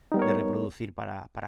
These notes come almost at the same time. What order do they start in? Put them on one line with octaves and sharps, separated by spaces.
D#4 G3 B3 A#4 C#5